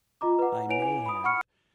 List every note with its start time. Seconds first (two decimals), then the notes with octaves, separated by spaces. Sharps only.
0.21 F4 D#5 A#5 D6
0.39 B4 F#5
0.69 E4 C#5 G#5 D7 F7
0.82 G#5
1.06 B5 D#6
1.24 F#5 B5 C#6 F6 C#7